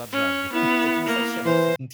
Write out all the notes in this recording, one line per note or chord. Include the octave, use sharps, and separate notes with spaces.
C#4
B3 E4
A#3
E3 C5